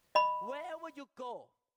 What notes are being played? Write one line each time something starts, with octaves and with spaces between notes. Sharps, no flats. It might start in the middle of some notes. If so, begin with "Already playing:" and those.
D#5 B5